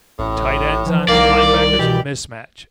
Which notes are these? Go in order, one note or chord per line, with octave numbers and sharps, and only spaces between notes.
A1 A2
E3 F3
C2 D#3 A#3 D5
B2 E3 G4